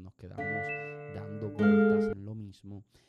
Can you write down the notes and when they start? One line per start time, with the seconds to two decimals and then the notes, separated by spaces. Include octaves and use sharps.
0.38 D3 F5 B6
0.69 E7
1.59 G#3 A4 F5 F6